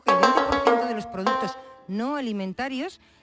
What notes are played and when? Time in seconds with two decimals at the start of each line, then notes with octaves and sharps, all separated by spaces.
0.08 C#4
0.23 C4
0.37 C#4
0.52 C#4
0.67 A#3
1.27 C4